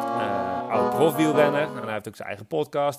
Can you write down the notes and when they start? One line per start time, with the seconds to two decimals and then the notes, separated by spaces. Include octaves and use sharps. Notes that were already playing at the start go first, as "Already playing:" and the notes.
Already playing: A#2 A#3 C#4
0.12 B2
0.32 B2
0.51 B2
0.72 B2 G#3 B3
0.91 B2 G#3
1.12 B2 A#3
1.32 B2 G#3 B3
1.52 B2
1.72 B2